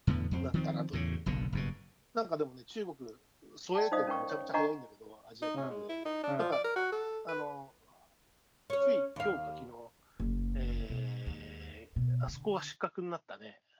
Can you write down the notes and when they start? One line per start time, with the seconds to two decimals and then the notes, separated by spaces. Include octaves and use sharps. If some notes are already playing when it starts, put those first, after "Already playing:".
0.07 E2 A2 D3 B3
0.31 F2 C4
0.54 D#3 F3 B3 C4
0.93 E2 A2 C#3
1.26 F#1 B1 B2 D3
1.52 F#1 G2 B2
3.75 D5 G5 A5
3.92 D#4 C5 D5 D#5 F5 D#6
4.07 C#4 A#4 B4 G5 C#6
4.29 C#5
4.54 D4 A#4 D#5 F#5 A#5 C#6
5.42 D#4
5.57 C#4
5.70 G#3
5.89 E4
6.05 D#4
6.23 D4
6.39 F3
6.52 D5
6.64 A#4
6.76 F#4
6.92 A4
7.28 B4
8.70 C#4 C#5
9.16 D#2 F5
10.20 F#1
10.90 B2
11.26 D#2
11.96 B2
12.28 D3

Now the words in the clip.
なったなという。なんかでもね、中国、蘇英点がむちゃくちゃ早いんだけど、アジア記録で。うん。なんか、あの、つい今日か昨日、えー、あそこが失格になったね。